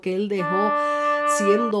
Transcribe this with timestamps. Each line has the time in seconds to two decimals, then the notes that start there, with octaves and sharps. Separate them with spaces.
0.39 D4